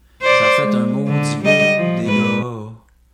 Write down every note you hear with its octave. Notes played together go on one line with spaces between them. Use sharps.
C5 D5
G#3
D3
G3 D#5
F3
G#2 B4